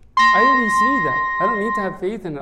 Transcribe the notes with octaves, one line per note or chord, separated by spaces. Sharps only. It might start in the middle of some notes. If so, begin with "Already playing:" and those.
C6 A#6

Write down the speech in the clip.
I already see that. I don't need to have faith in it.